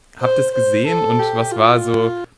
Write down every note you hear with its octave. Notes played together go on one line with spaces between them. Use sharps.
C5
C5
A4
G4
F4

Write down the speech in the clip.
habt ihr es gesehen und was war so